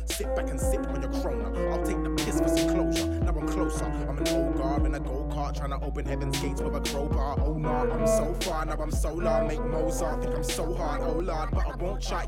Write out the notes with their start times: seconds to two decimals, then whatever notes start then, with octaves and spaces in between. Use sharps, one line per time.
0.24 C4
0.41 C#4
0.59 C4
0.76 C#4
0.94 C#4
1.12 C#4
1.29 A#3
1.56 F3
1.82 D#3
2.17 D3
2.26 D#3
2.35 E3
3.41 D#3
3.59 D#3
3.76 D3
4.20 E3
4.46 D#3
4.56 D3
4.64 D#3
4.99 D3
6.05 C#3
6.23 C#3
6.41 F#3
6.58 A#3
7.64 B3
7.81 A#3
7.99 A3
9.22 A3
9.40 A#3
9.57 B3
9.75 C4
9.93 C4
10.10 B3
10.81 C#4
10.90 C4
10.99 B3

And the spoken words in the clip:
Sit back and sip on your Corona. I'll take the piss for some closure. Now I'm closer. I'm an old guard in a go kart trying to open heaven's gates with a crowbar. Oh nah, I'm so far. Now I'm solar. Make Mozart think I'm so hard. Oh lord, but I won't try.